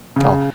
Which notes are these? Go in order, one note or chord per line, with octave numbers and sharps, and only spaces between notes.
C#3